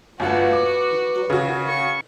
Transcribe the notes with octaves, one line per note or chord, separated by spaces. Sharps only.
G1 F4 F#4 B4 F#5
D6
C#3 F#4
C#4 C#6